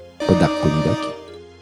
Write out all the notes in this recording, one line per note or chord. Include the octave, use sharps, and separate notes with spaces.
D#4 D5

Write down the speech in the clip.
Pas Darkwing Duck.